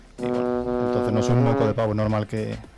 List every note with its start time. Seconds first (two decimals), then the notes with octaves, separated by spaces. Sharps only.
0.19 B2
0.65 B2
1.10 B2
1.40 C#3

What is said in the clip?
Y bueno, entonces no son un moco de pavo, normal que,